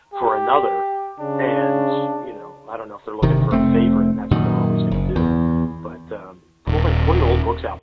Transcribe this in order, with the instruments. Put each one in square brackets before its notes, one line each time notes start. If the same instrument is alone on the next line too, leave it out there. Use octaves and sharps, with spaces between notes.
[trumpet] G4
[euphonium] C#3 [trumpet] D4
[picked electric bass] G1 C3 D#3
F1 A3 C4
F#2 A#2 D#3
F#1
E2
D#1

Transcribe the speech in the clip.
for another and you know i don't know if they're looking for a favorite and that's what they're always going to do. But um pull pull your old books out.